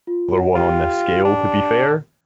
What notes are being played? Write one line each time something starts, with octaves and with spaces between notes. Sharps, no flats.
F4
C#5 F#5
F4 G4 G5
D4